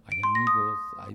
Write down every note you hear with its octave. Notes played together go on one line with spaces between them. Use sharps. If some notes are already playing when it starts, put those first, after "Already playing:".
D7
C6
A#6
D#6